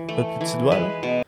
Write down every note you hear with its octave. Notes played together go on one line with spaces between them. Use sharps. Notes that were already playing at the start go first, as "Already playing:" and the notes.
Already playing: E3
A3
E3
G#3 B4
B2